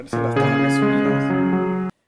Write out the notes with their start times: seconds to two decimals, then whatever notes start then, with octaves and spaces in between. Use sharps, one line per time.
0.13 A#2
0.36 C#3 G#4
0.59 C#3
0.82 G#3
1.06 C#3
1.30 F#3
1.53 F#3